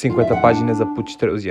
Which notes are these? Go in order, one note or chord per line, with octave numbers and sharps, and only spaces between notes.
F4
E5
F#5
D4